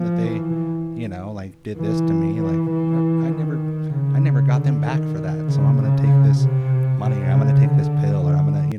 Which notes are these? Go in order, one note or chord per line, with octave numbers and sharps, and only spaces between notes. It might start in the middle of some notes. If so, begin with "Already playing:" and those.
Already playing: F3
E3
E3
E3
E3
D#3
C#3
D3
D#3
C#3
C#3
C3
C3
C#3
D3
D3